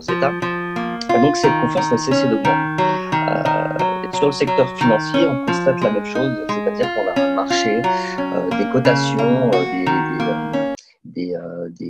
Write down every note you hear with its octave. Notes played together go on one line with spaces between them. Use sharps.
F3
F3
A#3
F4
D#3
D#3
C#4
D#3
F#3
D#3
D#3
F#3
F#3
F#3
D#3
C#4
F3
G#3
D#4
G#3
F4
C#4
F4
F#3
C#4
A#3
C#3
A#3
F#4
D#3
A#3
C#4